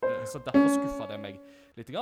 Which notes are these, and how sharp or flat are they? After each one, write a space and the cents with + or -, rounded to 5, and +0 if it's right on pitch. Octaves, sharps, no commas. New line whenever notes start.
C5 +5
C#4 +25